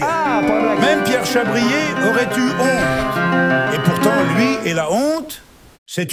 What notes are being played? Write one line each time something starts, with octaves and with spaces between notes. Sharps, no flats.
G3
D4
B3
F4
G3
D4
B3
C4
C3
G#3
F3
C4
C3
G#3
F3
C4
C3
G#3
F3
C4
C3
G#3
F3
C#4
B2
A3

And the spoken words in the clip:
Ah, pour la blague. Même Pierre Chabrier aurait eu honte? Et pourtant, lui et la honte, c'est